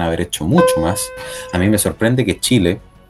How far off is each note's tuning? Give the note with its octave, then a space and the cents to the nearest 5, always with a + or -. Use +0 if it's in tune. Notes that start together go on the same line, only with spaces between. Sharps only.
C5 -40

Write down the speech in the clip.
haber hecho mucho más. A mí me sorprende que Chile